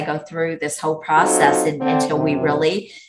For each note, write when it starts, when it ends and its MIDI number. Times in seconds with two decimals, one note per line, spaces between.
1.17 1.66 54
1.17 1.66 60
1.17 1.66 63
1.17 1.66 65
1.17 1.66 69
1.81 2.03 50
1.81 2.03 60
2.12 2.61 42
2.12 2.61 48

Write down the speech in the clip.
go through this whole process and, until we really